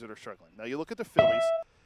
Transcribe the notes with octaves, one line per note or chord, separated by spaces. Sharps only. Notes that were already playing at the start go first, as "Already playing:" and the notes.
E5